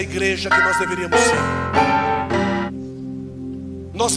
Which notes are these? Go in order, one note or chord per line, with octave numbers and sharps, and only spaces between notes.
A#5 E6 F6 G6 A#6 B6
A#3 B3 A4 A#4
F1 C4
G#1 C#4 A4 G5
A#2 G3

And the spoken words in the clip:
igreja que nós deveríamos ser, nós